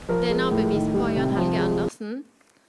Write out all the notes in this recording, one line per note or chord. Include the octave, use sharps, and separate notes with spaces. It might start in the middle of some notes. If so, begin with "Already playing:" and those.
F3 A#4
G#3
A2
D#3
G3
C3
F3
G#3